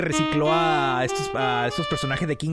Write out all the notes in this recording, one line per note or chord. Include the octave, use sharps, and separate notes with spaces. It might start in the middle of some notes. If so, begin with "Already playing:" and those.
D#4
F4
G4
G#4
D5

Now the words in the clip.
recicló a estos, a estos personajes de King